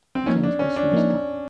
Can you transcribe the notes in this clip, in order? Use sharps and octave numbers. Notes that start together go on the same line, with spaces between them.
C4
F3 A#3 C#4 D#4
D4
C#4
D4
F3 A#3 D#4